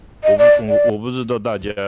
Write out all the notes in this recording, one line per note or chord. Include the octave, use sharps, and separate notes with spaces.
D#5
D5
D5